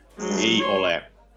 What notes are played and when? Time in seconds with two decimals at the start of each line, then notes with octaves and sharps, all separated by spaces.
0.18 F#3 G#3
0.59 C#5 C6